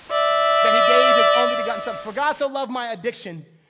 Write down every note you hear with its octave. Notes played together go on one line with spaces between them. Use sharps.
D5 E5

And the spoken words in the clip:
that he gave his only begotten son. For God so loved my addiction